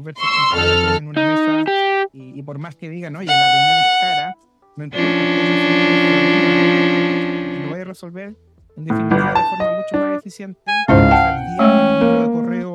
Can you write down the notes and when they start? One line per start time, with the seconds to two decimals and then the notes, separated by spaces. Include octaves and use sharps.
0.19 C6 C#6 E6
0.54 F2 A4 F6
1.17 D#4
1.68 G4
3.28 F#5
4.94 F3 C#4 D4
8.90 A2
9.11 G1
9.35 A5
9.60 D#5
9.94 D4
10.68 G#5
10.88 C#2 G#2 C#4 E4 C5 F5
11.11 F#5 G5 A5
11.59 G#3 A3 C#4
12.01 A#3 A#4